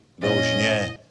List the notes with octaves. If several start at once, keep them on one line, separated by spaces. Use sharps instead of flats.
F#2 A#2 C#4 E4 D#5